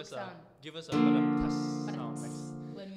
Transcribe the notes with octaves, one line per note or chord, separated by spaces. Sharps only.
D3 F3 A#3